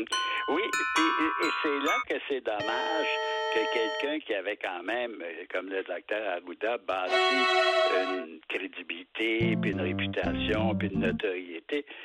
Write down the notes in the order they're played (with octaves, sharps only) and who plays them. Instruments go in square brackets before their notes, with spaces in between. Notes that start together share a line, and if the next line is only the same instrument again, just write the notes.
[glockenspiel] C6 F#6 F#7
E6 F#6 A6 D7 D#7
B5 C#6 D6 E6 G6
F6 D#7
D#6 C#7
[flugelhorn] A4 [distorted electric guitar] D#5
[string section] F#4 E5
[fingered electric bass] A#2 F3 A3
G2
E1 B1 C#3 C4
G2 F#3 G3
F#1 E3 A3 A#3